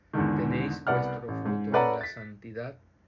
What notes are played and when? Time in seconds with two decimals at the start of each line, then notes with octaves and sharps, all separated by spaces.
0.13 E2 G#2 D3 D#3
0.87 C2 B3 D5 F#5 F6
1.28 A1
1.45 G#2
1.72 C#4 A4 B4 D5 F#5 A#5
2.01 A6 B6